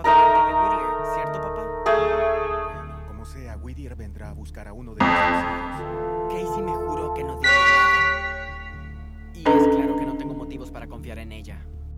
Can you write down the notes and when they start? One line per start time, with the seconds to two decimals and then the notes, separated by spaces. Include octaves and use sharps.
0.04 A3 D#4 A#4 A#5
1.86 A3 G#4
5.00 F2
5.78 E3 F4 A4
7.44 G4 C#5 F#6 B6
9.45 C#4 D4 A4 B4 D#5 A#5